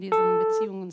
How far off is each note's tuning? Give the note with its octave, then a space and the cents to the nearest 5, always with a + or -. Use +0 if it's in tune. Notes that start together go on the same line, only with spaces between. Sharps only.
A4 +0